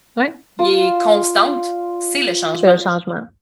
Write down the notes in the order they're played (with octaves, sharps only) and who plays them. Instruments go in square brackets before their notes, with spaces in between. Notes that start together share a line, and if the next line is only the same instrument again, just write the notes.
[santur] F4 D5